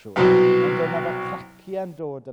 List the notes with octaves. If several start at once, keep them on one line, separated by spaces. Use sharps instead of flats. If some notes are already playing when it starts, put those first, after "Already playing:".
C2 B2 F#3 C5